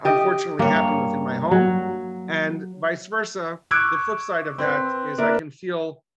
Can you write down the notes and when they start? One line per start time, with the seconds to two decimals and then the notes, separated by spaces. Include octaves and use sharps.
0.05 G4 D#5
0.59 G2 A#3 C#5
1.51 F#3
3.71 C#6 D6 E6 F#6 G#6 D7
4.58 C4 B4
5.18 A#3 D4 A#4 B4 E5